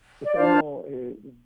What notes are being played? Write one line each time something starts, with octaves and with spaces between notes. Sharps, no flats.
D5
D4 F4 C5 F5